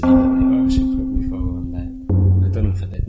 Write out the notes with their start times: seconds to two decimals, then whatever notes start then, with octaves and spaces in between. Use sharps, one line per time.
0.03 C4
2.10 F#2